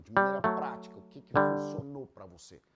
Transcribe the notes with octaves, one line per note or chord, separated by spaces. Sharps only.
G3
F#3 A3
D3 G3